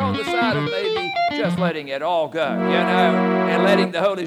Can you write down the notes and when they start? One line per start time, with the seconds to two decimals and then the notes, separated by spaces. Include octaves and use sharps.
0.01 G2
0.14 C#4
0.27 F4
0.42 B3
0.53 D3
0.66 A#4
0.84 A4
0.96 G5
1.16 F5
1.31 D4
1.44 F3
1.58 F3
2.45 F#3 A#3 E4